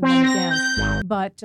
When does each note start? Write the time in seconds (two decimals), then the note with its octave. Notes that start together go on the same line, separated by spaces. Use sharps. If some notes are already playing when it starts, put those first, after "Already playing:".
0.02 C4
0.24 A#6
0.51 G6
0.77 G#1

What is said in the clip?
in them again. But